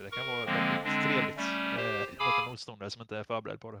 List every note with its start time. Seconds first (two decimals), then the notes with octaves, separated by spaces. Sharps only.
0.12 A#4 C#6
0.46 D3 F3 G#3 A#3 C4
0.84 D3 G#3 C4 D4
1.37 G3 A3 C#4
1.77 G4 C5
2.19 G#4 F5 G#5 B5 D6 E6